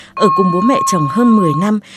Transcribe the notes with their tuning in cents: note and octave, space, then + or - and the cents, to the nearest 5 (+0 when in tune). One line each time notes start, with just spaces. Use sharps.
C#6 -45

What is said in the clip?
ở cùng bố mẹ chồng hơn 10 năm